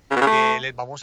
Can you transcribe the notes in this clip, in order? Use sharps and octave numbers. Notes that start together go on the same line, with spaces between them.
C#3
B2
C#3
A3